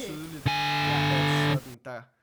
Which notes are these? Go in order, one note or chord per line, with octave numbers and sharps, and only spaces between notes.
D3 G#5